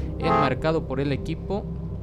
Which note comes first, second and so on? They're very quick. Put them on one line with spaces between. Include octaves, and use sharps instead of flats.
C4 A3 G#4